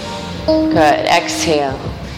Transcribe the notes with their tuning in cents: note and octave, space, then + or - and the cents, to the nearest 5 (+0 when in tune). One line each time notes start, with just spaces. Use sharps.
D#4 +20